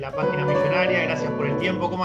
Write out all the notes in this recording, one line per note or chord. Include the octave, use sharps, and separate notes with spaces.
C#5
F#3 B4
D5
F#3 C#5
B2 D5
A3 B4
A4
G#2 B4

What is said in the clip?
la página millonaria. Gracias por el tiempo. ¿Cómo